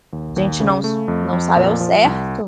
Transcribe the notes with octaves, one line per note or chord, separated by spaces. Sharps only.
D#2
D#2
C#3
A3
F2
F2
A#2
F3
C2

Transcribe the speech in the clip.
A gente não, não sabe ao certo,